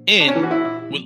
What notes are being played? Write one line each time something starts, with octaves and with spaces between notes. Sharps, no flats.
D4
C#4
E3
F#4
E4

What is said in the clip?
end would